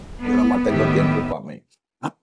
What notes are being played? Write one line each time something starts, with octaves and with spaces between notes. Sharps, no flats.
B3
A2 D#3 B3 G4 E5